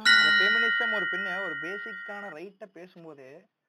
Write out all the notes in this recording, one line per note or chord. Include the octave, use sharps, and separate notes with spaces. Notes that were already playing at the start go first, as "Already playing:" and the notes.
F6 F#6 A#6 B6 F#7